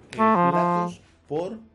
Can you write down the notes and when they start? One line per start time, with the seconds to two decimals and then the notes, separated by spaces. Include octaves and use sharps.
0.19 A3
0.36 F3
0.52 F3